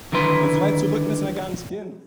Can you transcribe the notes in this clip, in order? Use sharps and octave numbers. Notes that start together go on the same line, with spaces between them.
D3 D#3 E4 B4 C6